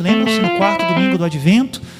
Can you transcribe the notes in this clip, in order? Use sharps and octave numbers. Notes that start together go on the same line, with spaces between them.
A3
A3
F4
E4
E4
C4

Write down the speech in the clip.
lembram-se no quarto domingo do advento,